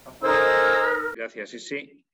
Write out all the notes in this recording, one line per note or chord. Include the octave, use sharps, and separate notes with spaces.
D#4 A4 A#4 C5 G#5 E6